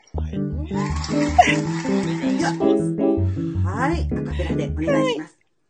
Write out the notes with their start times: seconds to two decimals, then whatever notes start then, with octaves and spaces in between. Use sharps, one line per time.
0.14 D#2
0.33 D3 G3
0.52 D#2
0.71 D3 G3
0.90 D#2
1.09 D#3 G#3 B3 D4
1.28 D#2
1.47 D#3 G#3 B3 D4
1.65 E3
1.85 G3 C4
2.03 E3
2.23 G3 C4
2.41 E3
2.60 G#3 C#4 E4 G4
2.80 E3
2.98 G#3 C#4 E4 G4
3.17 F#2
3.36 C#3 E3
3.55 F#2
3.74 C#3 E3
3.93 D2
4.11 D3 F3 G#3 B3
4.30 D2
4.49 D3 F3 G#3 B3
4.69 D#2
4.87 D#3 G#3 C4 D#4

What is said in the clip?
お願いします。はい、アカペラでお願いします。